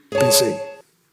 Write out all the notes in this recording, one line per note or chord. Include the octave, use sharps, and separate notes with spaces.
G#4 C#5 A5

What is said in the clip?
busy.